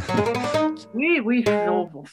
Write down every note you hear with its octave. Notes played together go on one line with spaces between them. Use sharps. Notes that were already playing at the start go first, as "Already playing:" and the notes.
F#3
G#3
A#3
B3
D4
D#4
G#3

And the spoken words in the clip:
oui, oui.